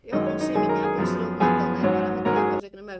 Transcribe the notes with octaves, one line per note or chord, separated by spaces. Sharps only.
F#2 D#3 G#3 D#4 D#5
C#4 C#5
D#4 D#5
F#2 D#3 G#3 G#4 G#5
A#4 A#5
G#4 G#5
F#2 F3 B3
F#2 F3 B3 G#4 G#5
G#2 F#3 C#4
G#2 F#3 C#4 A#4 A#5
G#4 G#5